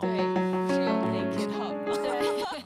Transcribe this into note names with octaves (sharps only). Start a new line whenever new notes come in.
F#3
F#3
F#3
F#3
C#4
A3
F#3
C#4
G#3
G#4
D4
G#4
D4
G#4